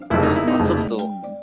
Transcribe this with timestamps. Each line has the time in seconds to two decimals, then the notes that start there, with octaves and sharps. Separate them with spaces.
0.10 F1 E4
0.14 F2 C#3
0.23 D#4
0.36 E4
0.48 D#4
0.59 F1 F2 C#3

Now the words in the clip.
こうあちょっと